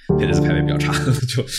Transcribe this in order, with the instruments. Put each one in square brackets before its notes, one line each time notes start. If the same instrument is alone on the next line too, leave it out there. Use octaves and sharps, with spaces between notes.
[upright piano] D2 G4
D3 F3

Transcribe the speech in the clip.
佩雷兹排位比较差，就